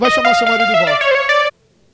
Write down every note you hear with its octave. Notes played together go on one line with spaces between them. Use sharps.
D#5
F5
F5
F5
E5
D5
C#5
C5
C#5
D5